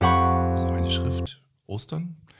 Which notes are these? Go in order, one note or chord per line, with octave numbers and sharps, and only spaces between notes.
F2 G4 F#5 B5 C#6